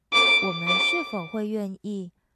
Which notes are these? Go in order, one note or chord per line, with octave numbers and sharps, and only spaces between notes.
D6
D6